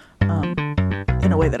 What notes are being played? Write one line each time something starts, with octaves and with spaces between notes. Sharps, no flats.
G2
F3
D3
F#2
G2
B1
F#2
C2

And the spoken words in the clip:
um, in a way that